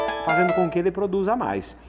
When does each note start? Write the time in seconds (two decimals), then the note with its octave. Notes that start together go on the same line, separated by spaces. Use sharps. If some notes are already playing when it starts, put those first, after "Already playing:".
Already playing: E4 A4 D5
0.08 G#5
0.29 F5
0.49 E5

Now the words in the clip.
fazendo com que ele produza mais.